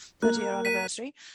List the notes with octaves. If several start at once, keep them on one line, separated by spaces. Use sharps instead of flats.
A#3 F#6
B6 D#7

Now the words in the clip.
30 year anniversary,